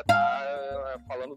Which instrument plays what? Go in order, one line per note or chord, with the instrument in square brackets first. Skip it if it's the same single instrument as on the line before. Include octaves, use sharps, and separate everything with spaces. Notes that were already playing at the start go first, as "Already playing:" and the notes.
[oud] F5